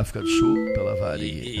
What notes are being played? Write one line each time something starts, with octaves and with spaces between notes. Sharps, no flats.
E4
E4
A3
B4
C5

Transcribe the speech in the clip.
África do Sul, pela Varig.